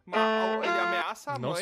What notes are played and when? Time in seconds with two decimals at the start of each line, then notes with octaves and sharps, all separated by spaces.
0.13 A3
0.63 F4